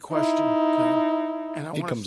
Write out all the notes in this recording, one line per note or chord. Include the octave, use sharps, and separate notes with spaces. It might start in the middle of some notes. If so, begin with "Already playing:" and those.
D#4 E4